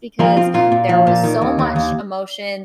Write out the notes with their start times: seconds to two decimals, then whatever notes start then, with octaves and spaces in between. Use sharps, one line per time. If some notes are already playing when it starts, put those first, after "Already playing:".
0.19 F3 A#3 A#4
0.37 C4 F4
0.54 A#2 F4
0.72 A#2
0.89 F3
1.07 A#2
1.24 D#3
1.42 D#2
1.59 D#2
1.76 D#2